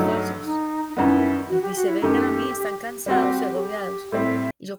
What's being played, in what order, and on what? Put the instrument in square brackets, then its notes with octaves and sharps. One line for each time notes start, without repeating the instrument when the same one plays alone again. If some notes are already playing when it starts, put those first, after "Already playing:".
Already playing: [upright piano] G2 F#3 A3 D#4
[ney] D#4
D#4
[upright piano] F#2 D#3 G3 B3 [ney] E4
[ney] F#4
G4
F#4
E4
[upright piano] F#2 D#3 A3 [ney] G4
[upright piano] G3 C4 F#4 [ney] G4
[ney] A4
G4
[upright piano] A2 G3 C4 [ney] E5